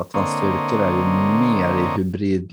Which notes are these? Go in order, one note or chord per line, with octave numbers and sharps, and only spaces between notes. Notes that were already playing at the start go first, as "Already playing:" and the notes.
D3 A#3 C4 C#5 D#5